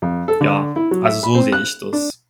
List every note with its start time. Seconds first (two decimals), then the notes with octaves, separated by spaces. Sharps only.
0.02 F2
0.28 A4
0.41 D3
0.76 E4
0.91 F#3
1.05 E5
1.23 B5
1.35 C4
1.52 F#6
1.93 D4